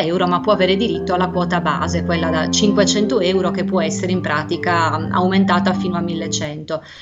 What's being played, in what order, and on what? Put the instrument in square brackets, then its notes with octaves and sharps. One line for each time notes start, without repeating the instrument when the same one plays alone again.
[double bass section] E2 [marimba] C4
[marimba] G4
F3
F3
[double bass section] F2 [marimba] F3
[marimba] C4
C4
G4
[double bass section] G2 [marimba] G3
[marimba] A2
D4
A2
[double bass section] F2 [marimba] G3
[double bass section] E2 [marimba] G3
[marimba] D4
A2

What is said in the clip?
euro, ma può avere diritto alla quota base, quella da 500 euro che può essere in pratica mm, aumentata fino a 1100.